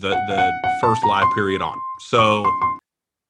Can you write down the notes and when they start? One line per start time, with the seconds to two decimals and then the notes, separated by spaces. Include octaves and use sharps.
0.12 F#5
0.30 F5
0.38 F#5
0.64 F#5
0.83 A5
1.03 A#5
1.22 C6
2.18 C#6
2.45 C6
2.62 C6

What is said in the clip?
the the first live period on. So